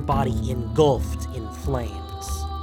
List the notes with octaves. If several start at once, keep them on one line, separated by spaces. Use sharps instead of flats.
A2 G#3